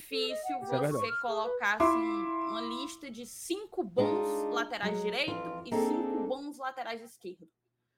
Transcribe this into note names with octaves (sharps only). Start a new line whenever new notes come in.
A4
D#5
F#5
G4
C#6
F6
G#4
B4
E4 F4 E5 C6 D6
G#3 D4 D#4 F4
F#3 G#3
F2 E3 F4
A#3 C4 D4 D#4 G#4 A4